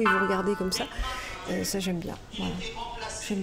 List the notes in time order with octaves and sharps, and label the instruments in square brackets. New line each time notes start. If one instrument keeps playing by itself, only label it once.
[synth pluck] A5 C6 D6 E6 F#6 G6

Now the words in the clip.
et vous regarder comme ça. Euh, ça j'aime bien. J'aime